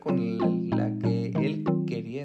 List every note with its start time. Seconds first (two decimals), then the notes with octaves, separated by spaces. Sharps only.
0.08 F#3 C4 F4
0.40 F3 G#3 C4 F4
0.72 A#2 G#3 C4 D#4
1.04 A#2 F#3 C#4
1.35 D#3 G#3 D#4
1.66 D#3 F#3 C4 F4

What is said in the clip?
con la que él quería